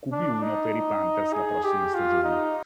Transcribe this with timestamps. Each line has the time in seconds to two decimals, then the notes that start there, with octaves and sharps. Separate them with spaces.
0.12 D4
0.42 D#4
1.33 G#4
1.63 G4
1.94 F4
2.24 D#4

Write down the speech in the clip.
QB1 per i Panthers la prossima stagione.